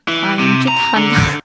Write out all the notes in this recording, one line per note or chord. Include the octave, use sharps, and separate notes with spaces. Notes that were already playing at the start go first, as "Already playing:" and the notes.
E3
C3
A#5
D3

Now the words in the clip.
Аа эмчит хандах